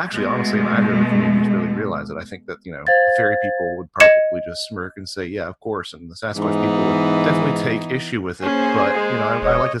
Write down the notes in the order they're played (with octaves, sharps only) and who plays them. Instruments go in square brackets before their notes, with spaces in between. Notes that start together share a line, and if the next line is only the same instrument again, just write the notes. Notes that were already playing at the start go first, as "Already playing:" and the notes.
[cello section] B2 G#3 A3
[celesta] C5 F5 G#6 A6
[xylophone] D#5 G#6 C#7 E7
[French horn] G#2 [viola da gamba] E3 B3 D#4
[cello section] A#3 G#4 C5 [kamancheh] C#4 [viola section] G#5
[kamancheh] G#3
[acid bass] E1 [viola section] C#5 D#5